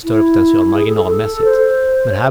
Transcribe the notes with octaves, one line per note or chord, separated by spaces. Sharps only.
E4
G#4
A4
A4
A4
C5
C#5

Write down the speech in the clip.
större potential marginalmässigt. Men här